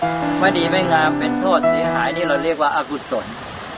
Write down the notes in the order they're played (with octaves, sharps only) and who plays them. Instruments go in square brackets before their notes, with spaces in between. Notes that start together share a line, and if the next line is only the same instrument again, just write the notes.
[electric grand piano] E3 [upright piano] F5
[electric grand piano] D4
C3
E3
C3
D4
B3
B3
[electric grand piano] E3 [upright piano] E5
[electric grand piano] E3
E3
E3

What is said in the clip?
ไม่ดีไม่งามเป็นโทษเสียหายนี่เราเรียกว่าอากุศล